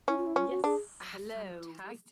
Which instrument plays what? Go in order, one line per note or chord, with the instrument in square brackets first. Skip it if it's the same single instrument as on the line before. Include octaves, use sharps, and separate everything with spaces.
[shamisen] C#4 [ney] E4
[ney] F4
E4
[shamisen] C#4 [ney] F4
[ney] F#4
[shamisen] D4 [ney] G#4